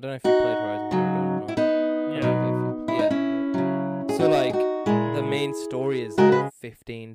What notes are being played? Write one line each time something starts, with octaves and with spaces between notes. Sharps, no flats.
D#4 F#4
C#3 F#3
E4
B3 D#4
B2 F#3
E4
D#4
C#4 E4
C#3 F#3
G#4
D#4 F#4
G#4
D#4 F#4
A#2 G#3 E4 G#4
C#3 G#3 F#4 A#4
B4